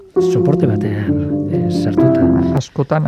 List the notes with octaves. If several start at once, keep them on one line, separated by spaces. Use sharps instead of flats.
F3 F#4
F3
G#2
G#2
D3
G2
F3
G2
C3 E4
F2